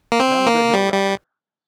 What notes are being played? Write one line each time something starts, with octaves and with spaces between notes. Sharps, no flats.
A#3
C4
A#3
G3
G3